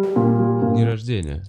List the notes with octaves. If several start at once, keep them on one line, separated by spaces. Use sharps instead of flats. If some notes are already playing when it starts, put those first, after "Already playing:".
Already playing: G3
A#2
G3
A#2